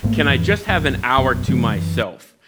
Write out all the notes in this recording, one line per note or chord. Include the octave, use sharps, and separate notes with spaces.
G#1 G#2 A3 A#3
F2 A2 E3 F3
A#1 F#2
F1 B1 F#2 B2
G2 C#3 F3 G#3
F#2 E3